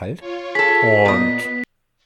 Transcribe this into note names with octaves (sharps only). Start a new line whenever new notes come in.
F4 C#5
G#4 A4 B6
A#2 B3 D#5